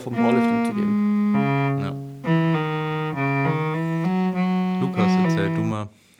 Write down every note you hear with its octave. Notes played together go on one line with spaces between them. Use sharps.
A#3
G#3
C#3
E3
D#3
C#3
D#3
E3
F#3
F#3
F#3
E3